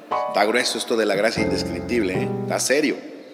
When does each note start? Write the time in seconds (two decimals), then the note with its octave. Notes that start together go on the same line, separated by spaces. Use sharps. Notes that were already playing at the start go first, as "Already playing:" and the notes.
0.11 D5 D#5 F#5 G#5 B5 C#6
1.37 C2 F2 C#4 A4 C7
2.14 B2 G3 G#3